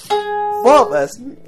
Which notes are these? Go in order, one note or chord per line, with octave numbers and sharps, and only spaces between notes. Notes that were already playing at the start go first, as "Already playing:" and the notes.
G#4